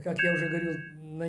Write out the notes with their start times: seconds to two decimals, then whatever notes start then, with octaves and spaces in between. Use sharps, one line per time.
0.18 G6 G#6 C#7 E7 F7